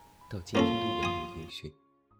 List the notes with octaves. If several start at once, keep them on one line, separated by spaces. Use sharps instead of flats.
A#3 C#4 F4 A4
G#5 D#6